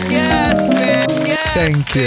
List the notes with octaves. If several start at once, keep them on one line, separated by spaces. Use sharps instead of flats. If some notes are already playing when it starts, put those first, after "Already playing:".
Already playing: F#3
B3
D#3 F5 G5
G3 D#5 F5
C4 D5 E5
C3 C#5 D#5
D#3